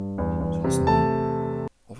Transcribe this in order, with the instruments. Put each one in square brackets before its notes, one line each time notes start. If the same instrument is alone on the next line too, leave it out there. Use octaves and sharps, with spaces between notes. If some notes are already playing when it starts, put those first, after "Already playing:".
Already playing: [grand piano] G2
E2
E2
C3
A3 A5